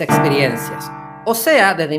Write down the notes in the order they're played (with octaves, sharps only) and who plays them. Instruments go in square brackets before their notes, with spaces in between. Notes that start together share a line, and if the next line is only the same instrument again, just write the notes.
[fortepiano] C2 D3